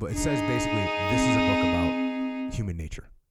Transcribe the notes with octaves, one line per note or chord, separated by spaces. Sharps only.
D4 D#4 G#4
C4